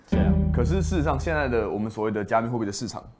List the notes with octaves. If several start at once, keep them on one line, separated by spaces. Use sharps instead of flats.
G1 D#2 F#3 G3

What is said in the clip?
是啊，可是事实上，现在的我们所谓的加密货币的市场